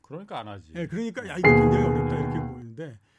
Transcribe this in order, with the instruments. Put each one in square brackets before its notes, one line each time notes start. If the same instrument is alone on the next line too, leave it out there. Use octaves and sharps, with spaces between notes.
[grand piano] D#2 B2 G#4 C7